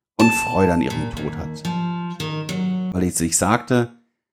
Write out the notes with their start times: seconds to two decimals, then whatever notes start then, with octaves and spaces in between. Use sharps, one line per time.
0.20 A5
0.90 A#2
1.17 D#2
1.65 F3
2.20 D#3
2.49 F#3